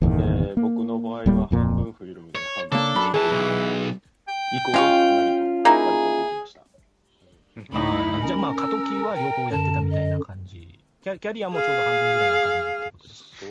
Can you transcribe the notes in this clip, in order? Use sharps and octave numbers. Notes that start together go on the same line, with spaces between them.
G1 E2 A#2 D#3
A#3
D1 G3 A#3
D1 F2 A#2
C#5
C#3 A#3 D4 A4
F#2 B5
E2 E3 G#4 A5
B1
G5
G#3 C#4 F4 F5 C#6
A#3 D#4 E4 G#4
D2 D#4 E4 B5
C#4 A#4
E6
G5
F#2 D3 A5
D#5
G#4 F5